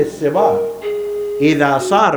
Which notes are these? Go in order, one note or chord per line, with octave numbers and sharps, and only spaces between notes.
A#4
G#4
F#4